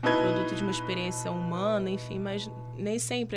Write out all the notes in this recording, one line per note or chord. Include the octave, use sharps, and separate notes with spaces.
B2 D#4 E4 B4 G#6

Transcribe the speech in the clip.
produto de uma experiência humana, enfim, mas nem sempre.